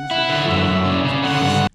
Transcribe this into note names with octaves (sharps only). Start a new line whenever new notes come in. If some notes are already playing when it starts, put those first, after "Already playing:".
Already playing: F#5
E4
D3
F#2 E5
F#2
C#3 D5
C#3
D3 F#5
G2